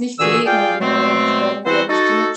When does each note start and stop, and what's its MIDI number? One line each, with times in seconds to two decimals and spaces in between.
0.19 0.39 46
0.19 0.39 50
0.19 0.39 52
0.19 0.39 66
0.19 0.39 68
0.19 0.39 88
0.46 0.74 65
0.46 0.74 68
0.46 0.74 74
0.46 0.74 77
0.46 0.74 79
0.80 1.56 47
0.80 1.56 54
0.80 1.56 56
0.80 1.56 57
0.80 1.56 60
1.66 1.83 52
1.66 1.83 59
1.66 1.83 60
1.66 1.83 64
1.66 1.83 66
1.66 1.83 72
1.90 2.32 63
1.90 2.32 66
1.90 2.32 69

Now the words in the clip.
nicht pflegen genug, wenn wir nicht genug